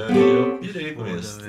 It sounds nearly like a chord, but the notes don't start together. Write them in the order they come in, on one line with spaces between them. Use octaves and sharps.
B3 C4 G4 A4 C#5